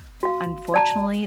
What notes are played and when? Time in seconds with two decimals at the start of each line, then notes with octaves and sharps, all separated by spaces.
0.23 F#4 F5
0.74 D5 A5 A#5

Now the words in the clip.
Unfortunately,